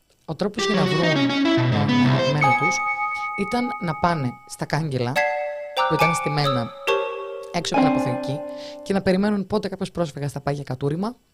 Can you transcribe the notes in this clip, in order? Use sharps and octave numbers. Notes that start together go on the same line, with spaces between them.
G4
F#3
F#4
D#4
C#4
C#4
E4
B2
G#2
B3
C2
C5
G#5 D#6 C#7
D5 F#5 A5 G#6 B6 C7
C5 G5 A#5 D6 E6 F#6
G#5 A5 D6 C#7 D7
C#5 D#6 E6
G4 A#4 C5 C#5 A5 C#6
C4 D4 G#5